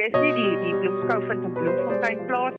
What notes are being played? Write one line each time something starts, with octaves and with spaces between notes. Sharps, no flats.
B2 C#5 D#5
G3
G3
B2
B2
G3 B4
C5
C#5
G#3 C5 D5
F3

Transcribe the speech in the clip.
is nie, die die bloemskou vind in Bloemfontein plaas